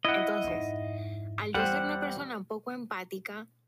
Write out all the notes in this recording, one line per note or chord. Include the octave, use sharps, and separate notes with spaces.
E4 D#5 F#5
F2 G#2
E2 G3 C5 F#5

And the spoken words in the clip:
Entonces, al yo ser una persona poco empática,